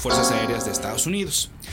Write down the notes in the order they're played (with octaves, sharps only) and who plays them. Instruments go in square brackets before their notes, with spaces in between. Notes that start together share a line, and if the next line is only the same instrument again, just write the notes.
[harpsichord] C3 F#3 G3 A#3 C4 C#4